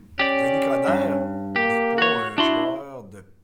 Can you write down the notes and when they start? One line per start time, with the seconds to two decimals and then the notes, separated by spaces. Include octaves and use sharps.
0.19 C#4 G4 D5
0.88 G2
1.56 A#3 G4
1.98 F#4 C#5
2.38 D4 E4 F#4 C6